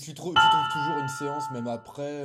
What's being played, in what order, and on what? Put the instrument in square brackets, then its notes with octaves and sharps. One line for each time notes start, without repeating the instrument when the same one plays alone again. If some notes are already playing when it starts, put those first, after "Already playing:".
[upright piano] A5 E6 F6 F#7